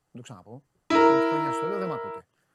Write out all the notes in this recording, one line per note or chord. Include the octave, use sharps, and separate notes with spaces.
E4 A#4